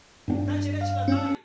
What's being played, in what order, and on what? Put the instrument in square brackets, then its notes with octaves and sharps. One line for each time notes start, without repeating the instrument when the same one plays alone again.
[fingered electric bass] G2 C4 D4
[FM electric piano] F5
C#4 E6